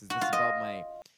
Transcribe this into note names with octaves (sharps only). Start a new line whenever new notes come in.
F#4
F4
D#5